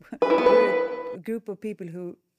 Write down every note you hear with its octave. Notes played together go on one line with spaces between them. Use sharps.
B4
E4
B3
B4